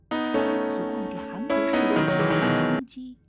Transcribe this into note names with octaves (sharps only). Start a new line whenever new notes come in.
B3 D#4
A3 C#4
C#4 E4
B3 D#4
G#3
D#3 F#3
D#3 F#3
E3 G#3
D#3 F#3
B2 D#3
B2